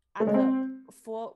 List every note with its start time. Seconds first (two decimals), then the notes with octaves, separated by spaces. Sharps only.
0.20 A3
0.27 G#3
0.34 C4